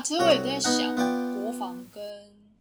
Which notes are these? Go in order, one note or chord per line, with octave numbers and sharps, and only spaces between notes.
C2 F#4 C#5 C#6
B3 D#4 F#5
B3 F4 D5 G5